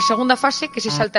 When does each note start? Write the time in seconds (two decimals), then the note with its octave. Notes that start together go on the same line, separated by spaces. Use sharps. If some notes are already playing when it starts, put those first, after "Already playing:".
Already playing: C#6
0.88 D3